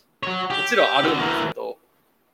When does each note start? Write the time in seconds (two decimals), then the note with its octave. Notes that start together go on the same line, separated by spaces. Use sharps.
0.23 F#4 C#5
0.50 G4
1.03 D3 F#4
1.20 E3 A#3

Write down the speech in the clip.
もちろんあるんですけど、